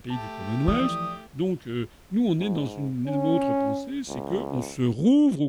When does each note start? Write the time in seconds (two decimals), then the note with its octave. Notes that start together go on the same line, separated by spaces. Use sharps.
0.10 A3 G4 A5
0.68 E3 F3 D5 D#6
2.40 G#2
3.06 C#4
4.08 C#2